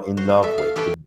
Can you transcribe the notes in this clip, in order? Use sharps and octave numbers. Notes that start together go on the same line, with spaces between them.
F#4 C5
B3
A4 E5
F5
G4 A4 B4 C#5 G5 A5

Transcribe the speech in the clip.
in love with? Could